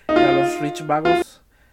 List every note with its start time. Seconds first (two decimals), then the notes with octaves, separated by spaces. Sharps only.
0.09 D#4
0.16 F4
1.05 F4